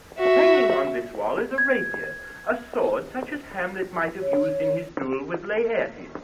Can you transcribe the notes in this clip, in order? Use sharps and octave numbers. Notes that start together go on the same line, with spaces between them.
F#4 E5
G#6
C#5